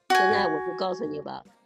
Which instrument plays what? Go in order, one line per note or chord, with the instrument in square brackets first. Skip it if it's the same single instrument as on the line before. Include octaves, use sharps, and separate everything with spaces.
[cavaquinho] F#4 G#5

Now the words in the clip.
现在我就告诉你吧，